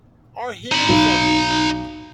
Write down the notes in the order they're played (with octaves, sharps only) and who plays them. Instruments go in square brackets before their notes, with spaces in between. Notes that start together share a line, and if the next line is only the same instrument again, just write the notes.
[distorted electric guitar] D#4 B5
[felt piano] B1